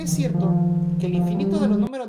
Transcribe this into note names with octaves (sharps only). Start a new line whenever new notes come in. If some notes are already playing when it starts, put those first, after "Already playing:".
Already playing: F3
D#3
F3
F3
G3
G#3